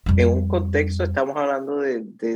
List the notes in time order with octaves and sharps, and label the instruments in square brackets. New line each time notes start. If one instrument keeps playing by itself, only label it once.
[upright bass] F2 G3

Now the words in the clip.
en un contexto estamos hablando de,